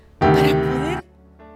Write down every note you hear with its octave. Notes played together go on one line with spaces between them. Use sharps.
D2 C3 D#3 G4